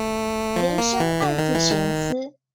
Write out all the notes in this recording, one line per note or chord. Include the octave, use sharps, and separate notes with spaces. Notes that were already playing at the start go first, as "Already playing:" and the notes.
Already playing: A3
F3
A#3
E3
D3
D#3
E3
D#3